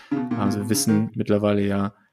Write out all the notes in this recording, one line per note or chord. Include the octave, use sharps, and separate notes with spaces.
C#3
B2
A#2
B2
A#2
B2
C#3
D#3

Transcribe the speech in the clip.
Also wir wissen mittlerweile ja,